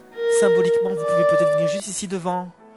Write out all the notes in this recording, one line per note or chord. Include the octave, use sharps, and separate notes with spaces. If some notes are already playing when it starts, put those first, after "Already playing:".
A#4
D5